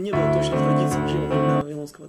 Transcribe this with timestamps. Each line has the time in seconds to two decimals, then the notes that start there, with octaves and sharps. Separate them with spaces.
0.13 D2 E4 E5
0.52 D3 A3 C4
0.91 D2
1.31 D3 A3 C4